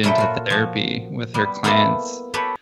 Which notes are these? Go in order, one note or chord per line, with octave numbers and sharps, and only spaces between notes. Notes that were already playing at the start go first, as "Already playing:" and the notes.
A#2 F#3 E4 A4 D#5 G5
F4 F#4
F3 F#4
G3 B3
A#3 B3 E4 A4 C5 D5
G4 A4 B4 C#5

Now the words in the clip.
into therapy with her clients.